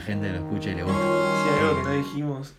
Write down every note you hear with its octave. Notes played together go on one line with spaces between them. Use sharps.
D#3
F#2 F3 G3 C#4 C#5 C6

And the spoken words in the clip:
gente lo escucha y le gusta. Si hay algo Eh. que no dijimos